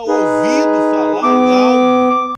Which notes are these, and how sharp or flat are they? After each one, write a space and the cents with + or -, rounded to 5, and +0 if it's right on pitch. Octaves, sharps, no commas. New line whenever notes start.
D#4 +0 G#4 +0 B4 +0
B3 +35 D6 +0